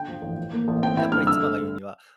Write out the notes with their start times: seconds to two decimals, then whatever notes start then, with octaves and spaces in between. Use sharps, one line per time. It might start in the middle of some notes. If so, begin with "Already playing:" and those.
Already playing: D3 G5
0.08 F3
0.22 A1
0.37 F3
0.53 A#3
0.68 A1
0.82 C4 G5
0.97 E4 G5
1.12 G2 F6
1.27 D3 E6
1.42 A3